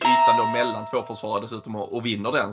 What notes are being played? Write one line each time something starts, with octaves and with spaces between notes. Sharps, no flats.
E5 A#5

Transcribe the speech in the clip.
ytan då mellan två försvarare dessutom och, och vinner den.